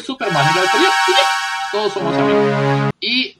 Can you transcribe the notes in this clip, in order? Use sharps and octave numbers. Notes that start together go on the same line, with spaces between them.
G5 A#5 C#6 E6 F#6 G#6
C#3 G#3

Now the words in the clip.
Superman y la autoridad y ya todos somos amigos. Y